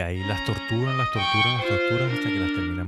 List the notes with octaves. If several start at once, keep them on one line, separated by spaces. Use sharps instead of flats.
C#4 A#5
D#5
G5 C#6
F4 C5
D4 A#4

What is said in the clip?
ahí las torturan, las torturan, las torturan hasta que las terminan